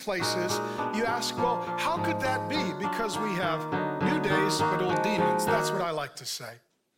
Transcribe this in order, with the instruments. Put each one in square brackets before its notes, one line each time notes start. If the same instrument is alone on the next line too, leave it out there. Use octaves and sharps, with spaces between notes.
[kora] A#2 G#3 D#4 F#4
A#2 G#3 D#4 F#4
B2 G#3 B3 D4
B2 G#3 B3 D4
A#2 F3 A#3 F4
A#2 F3 A#3 F4
G#2 F3 G#3
G#2 F3 G#3
F#3 D4 F4
F#3 D4 F4
D#3 A#3 F4
D#3 A#3 F4
D3 F#3 B3 D#4
D3 F#3 B3 D#4
D#3 A#3 D#4 F#4
D#3 A#3 D#4 F#4
F3 G#3 D#4 F#4
F3 G#3 D#4 F#4
D#3 A#3 D#4 F#4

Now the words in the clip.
places, you ask, well, how could that be? Because we have new days, but old demons. That's what I like to say.